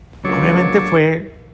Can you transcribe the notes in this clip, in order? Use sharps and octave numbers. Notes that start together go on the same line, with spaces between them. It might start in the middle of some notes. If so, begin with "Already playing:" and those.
C#2 F#3 A#3 D4 C#5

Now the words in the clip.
obviamente fue